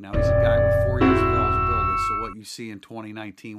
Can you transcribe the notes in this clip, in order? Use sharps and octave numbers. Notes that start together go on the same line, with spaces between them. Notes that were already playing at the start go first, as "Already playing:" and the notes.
D#1 F#2 C4 C#5 D5
C4 E4 F#4 C#6 E6